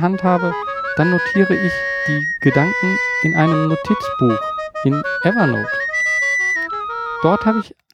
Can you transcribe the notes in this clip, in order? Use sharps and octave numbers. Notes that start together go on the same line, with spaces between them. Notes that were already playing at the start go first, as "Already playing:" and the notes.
C#5
B4
A#4
G#4 B5
C#5 D#6
E6
C#5 F#6
F#6
B4 G#6
B4
A#6
C#5 G#6
A#6
A#6
C#5
B4 B6
C#6
D#5
C#5 D#6
C#5 C#6
B4 C#6
C#5 D#6
C#5
D#5
D#5
D#5
D#5 E6
C#5 F#6
B4
G#6
A#4
C#5
B4 G#6
D#5
C#5 G#6
A#6
D#5 B6
D#5
C#5
F#4
E4 A#6
G#4 E6
D#6
A#4 E6
D#6
C#6
D#6
E6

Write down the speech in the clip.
Hand habe, dann notiere ich die Gedanken in einem Notizbuch in Evernote. Dort habe ich